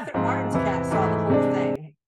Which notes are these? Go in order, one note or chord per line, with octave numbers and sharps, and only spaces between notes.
G#2 F3 G#3 C4
E2 C3 E3 B3 E4
G#2 E3 A3 E4
C3 G#3 D4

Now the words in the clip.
Catherine Martin's cat saw the whole thing.